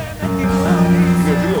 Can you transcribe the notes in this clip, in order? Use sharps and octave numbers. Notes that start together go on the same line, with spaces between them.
F#2
F#2
F2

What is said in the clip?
με τιμώρησες Είναι δύο